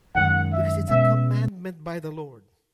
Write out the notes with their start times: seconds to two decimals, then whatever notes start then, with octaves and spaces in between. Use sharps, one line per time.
0.15 F#2 D#3 G#3 F#5
0.52 E5
0.89 B2 G#3 C#4 E5